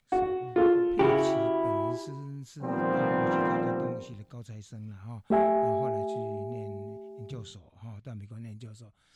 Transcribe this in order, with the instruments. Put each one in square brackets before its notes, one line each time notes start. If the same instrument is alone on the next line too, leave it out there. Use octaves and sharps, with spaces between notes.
[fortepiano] F#4
F4 A4
[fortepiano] C#3 [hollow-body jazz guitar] E4 F#4 G4
[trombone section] A#2 D#3 F3 G3 B3 C4
[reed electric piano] A3 G4 E5 G#5